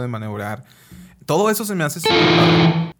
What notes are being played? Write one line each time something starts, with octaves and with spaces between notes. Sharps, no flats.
E3 D#4 F4 A4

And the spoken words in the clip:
de maniobrar. Todo eso se me hace súper padre.